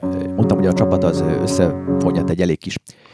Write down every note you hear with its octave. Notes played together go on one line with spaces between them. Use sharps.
F#2
C#3 F#3
F#2
C#3 F#3
F#2
C#3 F#3